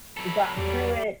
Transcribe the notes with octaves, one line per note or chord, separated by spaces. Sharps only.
F#3 A4 B5
E2 G3 G4 D5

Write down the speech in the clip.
we got through it.